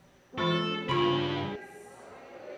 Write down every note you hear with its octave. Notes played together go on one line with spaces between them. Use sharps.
E3 G#3 F4 A4
G2 C#3 F4 B5 C6